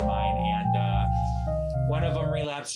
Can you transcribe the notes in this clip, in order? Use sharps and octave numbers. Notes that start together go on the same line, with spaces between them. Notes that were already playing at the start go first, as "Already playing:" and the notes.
Already playing: C2 A#2 F3 C5 D5 F5 G5 A#5
C2
F3 G#5
A#2 G5
C2 F5
C2
F5
D#3 D#5
C3 F5
F2 D#5
D5